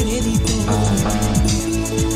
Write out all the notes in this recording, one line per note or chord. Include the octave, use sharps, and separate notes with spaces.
F2
G2
G#2
G2
G#2